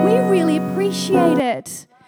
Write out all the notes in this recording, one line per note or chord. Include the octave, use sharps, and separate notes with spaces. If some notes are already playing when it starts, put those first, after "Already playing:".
Already playing: C#3 F#3 B3 D#5 F#5
C#3 F3 B3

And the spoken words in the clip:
We really appreciate it.